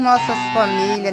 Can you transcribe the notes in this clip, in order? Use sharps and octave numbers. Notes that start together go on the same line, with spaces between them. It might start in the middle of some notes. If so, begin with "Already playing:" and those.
C3
B2